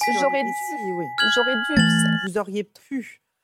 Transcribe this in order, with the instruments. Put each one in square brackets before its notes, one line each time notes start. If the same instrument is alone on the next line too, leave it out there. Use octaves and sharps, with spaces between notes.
[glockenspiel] G#5 B6
F6 G#6 F#7
[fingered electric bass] E3 A3 [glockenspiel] A6 F#7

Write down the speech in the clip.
récits, oui. j'aurais dû. Vous auriez pu,